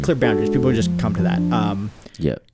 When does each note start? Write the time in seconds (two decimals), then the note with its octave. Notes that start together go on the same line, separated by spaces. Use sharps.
0.23 D4 F#4 A4
0.42 G#3
0.62 F2
0.81 F3
1.00 F2
1.19 F3
1.38 D4